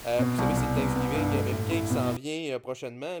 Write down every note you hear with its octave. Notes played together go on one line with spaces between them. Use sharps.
B2
C2
C2
B3
B3
G2
A3
A2
E4
B2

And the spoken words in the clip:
Vous savez, c'est le Thanksgiving américain qui s'en vient prochainement.